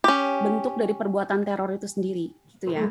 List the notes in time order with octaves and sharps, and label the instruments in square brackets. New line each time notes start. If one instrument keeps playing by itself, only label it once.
[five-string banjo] C#4 G4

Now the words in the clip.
bentuk dari perbuatan teror itu sendiri gitu ya.